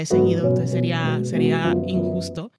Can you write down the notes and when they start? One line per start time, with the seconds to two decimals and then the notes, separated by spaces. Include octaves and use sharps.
0.10 G#2 F#3 B3 F#4 A4
0.42 B2 F#3 C#4
0.72 B2 F#3 C#4
1.03 B2 G#3 B3 F#4
1.32 B2 G#3 B3 F#4
1.64 F#2 F3 B3
1.94 F#2 F3 B3